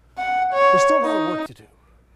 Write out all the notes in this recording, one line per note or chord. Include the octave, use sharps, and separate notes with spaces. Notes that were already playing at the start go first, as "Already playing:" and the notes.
F#5
C#5
D#4